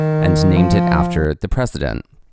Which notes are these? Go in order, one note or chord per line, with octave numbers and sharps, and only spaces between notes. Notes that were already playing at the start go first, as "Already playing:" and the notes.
Already playing: D#3
F3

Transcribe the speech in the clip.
and named it after the president.